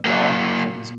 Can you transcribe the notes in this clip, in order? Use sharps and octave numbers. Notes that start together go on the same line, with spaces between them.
F#3 A#3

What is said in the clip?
da für diesen